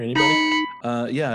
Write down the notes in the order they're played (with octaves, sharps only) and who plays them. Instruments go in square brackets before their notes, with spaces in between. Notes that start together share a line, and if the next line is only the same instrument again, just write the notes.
[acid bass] D#4 [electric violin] B5 C#7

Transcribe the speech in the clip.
Anybody? uh, yeah.